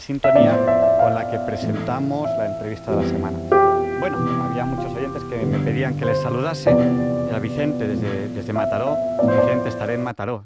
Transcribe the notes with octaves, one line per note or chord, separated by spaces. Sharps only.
E5
A2 F3 B3 D5
C5
E5
E5
F5
A2 E3 A3
E5
F2 E3 G3 B3
G4
C3 E3 B3
F4
G2 D3 G3 B3
C5
E2 C3 F3 B3 D5
A2 F3 A3
E5
E5
A2 F3 B3 D5
C5
D5